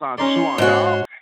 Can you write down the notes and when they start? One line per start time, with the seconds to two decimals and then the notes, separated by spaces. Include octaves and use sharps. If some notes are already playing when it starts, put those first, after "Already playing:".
0.18 C#4 D#4 C#5 D5 C6
0.58 G#2 F#4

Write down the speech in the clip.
en dessous encore.